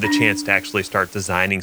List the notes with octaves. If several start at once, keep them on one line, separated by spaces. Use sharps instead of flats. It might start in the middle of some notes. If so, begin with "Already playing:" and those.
D4